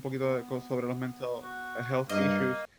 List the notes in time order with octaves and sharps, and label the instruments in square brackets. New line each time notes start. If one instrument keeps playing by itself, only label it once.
[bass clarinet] B3
[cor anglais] F#4
[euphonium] G2 [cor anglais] A#3 [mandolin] D#5